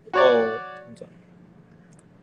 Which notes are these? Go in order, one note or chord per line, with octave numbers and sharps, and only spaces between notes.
F#4 C#5 D5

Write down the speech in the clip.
ああ本当だ。